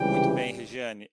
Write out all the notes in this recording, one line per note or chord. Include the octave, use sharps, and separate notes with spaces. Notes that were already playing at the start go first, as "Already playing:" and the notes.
Already playing: C#2 C3 E3 G3 G5